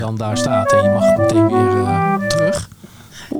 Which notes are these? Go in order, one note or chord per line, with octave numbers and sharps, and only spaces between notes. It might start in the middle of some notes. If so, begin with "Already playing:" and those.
A2
B3 D5
B3 E5
B3 C#5
G3 D5
B3 E5
A2 D5
A2 E4
B3 F#4
B3
E3 G4
G3
A2 D5
G3